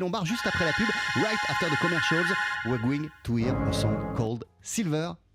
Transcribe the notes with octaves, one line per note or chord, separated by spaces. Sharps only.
G#5 C6 F6 F#6 A6 A#6
A1 G#2 D3 G#3 C4 C#4